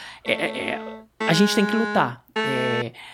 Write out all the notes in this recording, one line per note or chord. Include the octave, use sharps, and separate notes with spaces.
A3
A3
G#3
A3